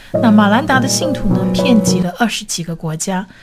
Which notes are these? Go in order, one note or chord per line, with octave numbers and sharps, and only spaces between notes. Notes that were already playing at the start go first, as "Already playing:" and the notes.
A2 F#3 A3 C#5 D#5
A#2 G3 A#3
C5 D5
A#2 F#3 B3
B4 C#5
F#3 A#3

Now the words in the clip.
那马兰达的信徒呢，遍及了二十几个国家，